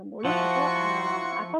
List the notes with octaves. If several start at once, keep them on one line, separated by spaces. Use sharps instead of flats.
F3 E4 F#4 F#5 C6 C#6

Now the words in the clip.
menulis atau atau